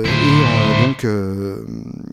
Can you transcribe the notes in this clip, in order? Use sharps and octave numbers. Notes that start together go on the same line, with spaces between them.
D1 C#3 E4 C5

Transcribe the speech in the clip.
donc